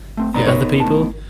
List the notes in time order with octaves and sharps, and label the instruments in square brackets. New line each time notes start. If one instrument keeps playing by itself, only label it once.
[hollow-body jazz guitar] A3 C4
[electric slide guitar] B3 D#4 A#4 [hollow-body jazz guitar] D5 A#5
[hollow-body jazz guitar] C#5
A2 A5